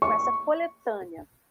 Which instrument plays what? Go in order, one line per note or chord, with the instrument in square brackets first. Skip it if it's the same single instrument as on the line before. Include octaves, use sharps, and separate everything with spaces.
[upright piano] C#6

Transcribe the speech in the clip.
com essa coletânea.